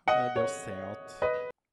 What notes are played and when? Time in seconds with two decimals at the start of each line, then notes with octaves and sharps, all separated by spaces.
0.08 D#5 F#5
0.36 C#5
1.22 B4 D#5